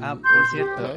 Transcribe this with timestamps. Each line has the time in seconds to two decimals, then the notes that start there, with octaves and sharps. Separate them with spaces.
0.24 C6 G6
0.57 G4